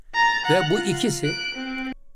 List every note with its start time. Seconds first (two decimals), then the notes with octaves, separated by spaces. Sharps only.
0.15 A#5 A6
0.45 F#5 F#6
0.74 F4
1.24 F#6 D7
1.55 C4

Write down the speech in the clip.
Ve bu ikisi